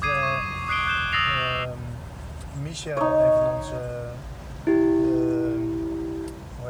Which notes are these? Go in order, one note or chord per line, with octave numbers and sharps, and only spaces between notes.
D6 D#6 G#6 C7 D#7
C#6
D#6 F#6 C7 D7 G7
F#6 G6 E7 G7
D#6 E6 A6 A#6 C7 F7
D#4 C#5
E4 G4